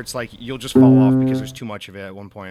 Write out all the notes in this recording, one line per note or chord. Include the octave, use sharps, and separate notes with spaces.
C3